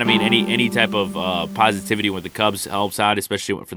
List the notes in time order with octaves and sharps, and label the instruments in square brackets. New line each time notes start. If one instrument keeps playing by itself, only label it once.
[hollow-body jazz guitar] G3 G#3 E4 F4 G5 A5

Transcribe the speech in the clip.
I mean, any any type of uh, positivity with the Cubs helps out, especially from